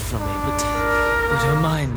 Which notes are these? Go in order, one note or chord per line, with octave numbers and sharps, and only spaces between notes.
D4
A#4
A#3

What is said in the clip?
from me, but but her mind